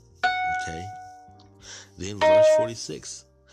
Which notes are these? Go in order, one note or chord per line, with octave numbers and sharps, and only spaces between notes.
F#5
D#4